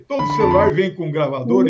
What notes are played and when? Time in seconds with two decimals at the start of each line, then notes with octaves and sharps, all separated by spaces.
0.19 D3 B5
0.30 B5
0.40 F2 A5
0.51 B5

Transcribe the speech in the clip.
Todo celular vem com gravador, uhum.